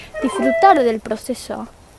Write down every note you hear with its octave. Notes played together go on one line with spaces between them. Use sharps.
D#5
A4
C6
G4
E5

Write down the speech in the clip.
disfrutar del proceso